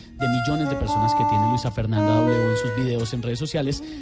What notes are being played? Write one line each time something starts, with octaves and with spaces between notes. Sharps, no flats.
F5
C#4
D4
D#4
B4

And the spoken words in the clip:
de millones de personas que tiene Luisa Fernanda W en sus videos en redes sociales,